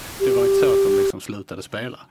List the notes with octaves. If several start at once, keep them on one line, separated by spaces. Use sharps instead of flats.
G4